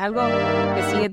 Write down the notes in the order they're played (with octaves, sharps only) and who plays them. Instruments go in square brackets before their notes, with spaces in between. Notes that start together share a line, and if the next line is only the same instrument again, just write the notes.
[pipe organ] G2 D#3 G3 A#3 D5 E5
E5 F#5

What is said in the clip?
algo que sí es